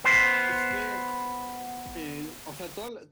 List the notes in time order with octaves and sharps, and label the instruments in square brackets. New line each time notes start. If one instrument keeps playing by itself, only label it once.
[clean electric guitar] B3 C5